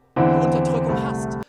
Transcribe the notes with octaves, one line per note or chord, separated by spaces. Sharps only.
E2 D3 C4 E4
C2 C3 A3